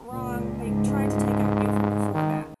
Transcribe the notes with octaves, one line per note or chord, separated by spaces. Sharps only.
C#2 A#2
G#2
D#3